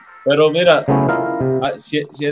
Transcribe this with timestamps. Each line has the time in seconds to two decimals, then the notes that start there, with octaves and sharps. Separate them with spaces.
0.88 C#3 F#3 A3 B3 C#4 E4
1.08 E4 F4 A#4 D#5 F5
1.41 C3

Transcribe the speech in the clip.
Pero mira, si,